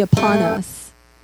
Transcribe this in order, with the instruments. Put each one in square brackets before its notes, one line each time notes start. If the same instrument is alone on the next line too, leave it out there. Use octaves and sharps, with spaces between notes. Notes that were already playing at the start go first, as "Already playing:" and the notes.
[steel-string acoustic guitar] A3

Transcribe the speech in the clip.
upon us.